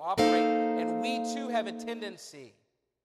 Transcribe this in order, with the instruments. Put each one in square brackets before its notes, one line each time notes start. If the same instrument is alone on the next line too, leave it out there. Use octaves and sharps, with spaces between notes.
[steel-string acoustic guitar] A#3 D#4 A4 C5 F5